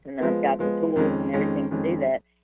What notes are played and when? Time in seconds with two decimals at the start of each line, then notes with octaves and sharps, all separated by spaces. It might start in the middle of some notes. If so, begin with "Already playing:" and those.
0.21 F3 G#3 B3
0.59 F3 G#3 B3
0.96 F2 D#3 G#3 C#4
1.33 F2 D#3 G#3 C#4
1.71 F2 D#3 G#3 C#4